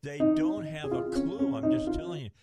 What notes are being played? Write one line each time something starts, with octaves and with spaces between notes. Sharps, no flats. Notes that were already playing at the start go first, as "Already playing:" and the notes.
D#4
G#4
F4
C#4
C#4
D#4
F4